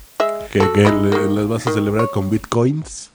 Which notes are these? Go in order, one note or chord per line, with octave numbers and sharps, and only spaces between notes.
G#3 E5
F#4 A4
G#3 D#4 E4
D#3 A#3
D#3
C#5